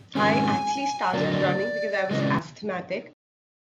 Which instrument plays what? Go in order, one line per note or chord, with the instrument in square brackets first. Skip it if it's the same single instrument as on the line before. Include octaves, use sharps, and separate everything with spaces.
[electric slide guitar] G#2 D#3 G#3 C#4 [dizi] G#5
[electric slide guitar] D3 F#3 A#3 [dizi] D5
[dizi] D#5
D5
[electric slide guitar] C#3 E3 G#3 [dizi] D#5
[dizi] D5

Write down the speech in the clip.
I actually started running because I was asthmatic.